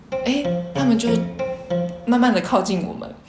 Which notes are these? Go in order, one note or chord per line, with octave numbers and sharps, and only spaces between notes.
C4
F3
C#3
F2
C4
F3